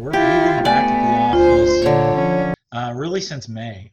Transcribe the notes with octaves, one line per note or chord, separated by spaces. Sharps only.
E4 F4 G4
A3 B3 D5 G#5
D2 F4 C5
A#2 D3 C#5 C#6
F3 C#4